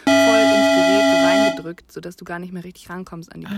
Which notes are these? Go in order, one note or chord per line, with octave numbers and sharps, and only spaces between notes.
C#4 E5